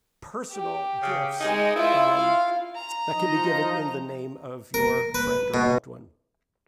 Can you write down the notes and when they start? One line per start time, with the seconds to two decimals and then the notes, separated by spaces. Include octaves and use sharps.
0.52 G4
1.02 C#3
1.40 G#3 D#4 G#4
1.76 E4 F4 E5
2.15 F4 F5
2.75 A#5
3.12 F3 D#4 D#5
4.74 A#4
5.15 B4
5.54 B2